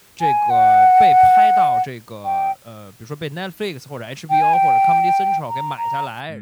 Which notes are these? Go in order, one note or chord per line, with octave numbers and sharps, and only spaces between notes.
G#5
F#5
G5
G5
G#5
G5
A#5
A#5